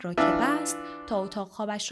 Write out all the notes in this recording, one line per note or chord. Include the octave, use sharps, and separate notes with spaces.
E3 D4 F4 E5